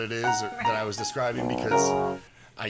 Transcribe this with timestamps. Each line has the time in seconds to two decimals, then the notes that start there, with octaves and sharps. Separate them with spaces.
0.24 F#5 A#5
0.65 A#5
0.98 G#5
1.34 B1
1.71 F#2 C#3 A#4 A#5